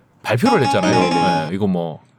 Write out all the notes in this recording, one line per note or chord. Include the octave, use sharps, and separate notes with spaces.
C#4
C#4
D#4
C#4
C4
C#4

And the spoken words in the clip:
발표를 했잖아요. 네, 네. 예, 이거 뭐